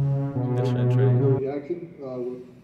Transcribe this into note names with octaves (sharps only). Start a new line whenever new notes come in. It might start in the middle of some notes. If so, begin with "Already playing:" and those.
Already playing: C#3
B2
B2
C#3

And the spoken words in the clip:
Yesterday in training. Your reaction, uh, was